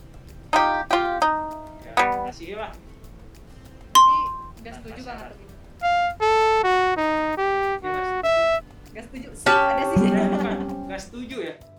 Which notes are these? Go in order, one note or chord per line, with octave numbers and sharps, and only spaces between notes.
D#4 F4 G4
F4 G4
D#4
G3 B3
C6
F5
A4
F#4
D#4
G4
F#4
E5
C#4 G4 A5
F#3 G3 B3